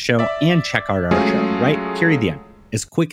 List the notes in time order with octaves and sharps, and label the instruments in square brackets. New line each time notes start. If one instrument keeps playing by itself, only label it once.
[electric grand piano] D5 E5
F#3 G#3 A3 C#4 F4 G#4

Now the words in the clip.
show and check out our show, right? Period. The end. As quick